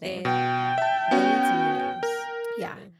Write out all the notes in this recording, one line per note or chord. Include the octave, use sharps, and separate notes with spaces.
B2 G5
E5 A5
B3 C#4 F#4
A#4